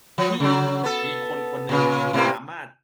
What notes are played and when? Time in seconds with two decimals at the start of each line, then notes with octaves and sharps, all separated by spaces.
0.18 F3
0.40 C#3 F#3
0.83 B3 A4
1.69 A#2 C#3
2.13 A2 C3 A#3